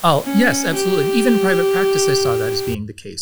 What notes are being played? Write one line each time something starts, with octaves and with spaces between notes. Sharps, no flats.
C#4
G4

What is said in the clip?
Oh, yes, absolutely. And even private practice, I saw that as being the case.